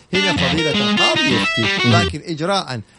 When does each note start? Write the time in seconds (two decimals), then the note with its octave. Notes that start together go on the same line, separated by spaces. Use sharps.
0.15 D4
0.37 F2
0.58 A#4
0.74 G#3
0.97 F4
1.16 D#4
1.30 G2
1.44 E5
1.63 G3
1.79 F#4
1.92 G4